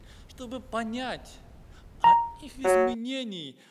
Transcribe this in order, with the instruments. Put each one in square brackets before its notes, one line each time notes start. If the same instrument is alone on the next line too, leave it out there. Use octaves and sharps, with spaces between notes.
[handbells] A#5
[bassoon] F#3